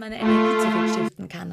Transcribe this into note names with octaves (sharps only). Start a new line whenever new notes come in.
A3 F4